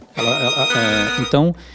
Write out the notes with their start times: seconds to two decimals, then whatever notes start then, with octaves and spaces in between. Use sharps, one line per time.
0.16 A#4 D#6
0.70 B3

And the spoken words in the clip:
Ela, ela, é, então,